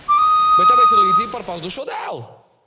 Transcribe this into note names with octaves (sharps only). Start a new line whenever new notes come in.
D6
D#6